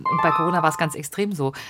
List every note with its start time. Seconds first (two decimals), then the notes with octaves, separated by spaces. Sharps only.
0.05 C6
0.12 D6
0.18 A5
0.25 E6
0.31 D#6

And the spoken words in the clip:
Und bei Corona war es ganz extrem so.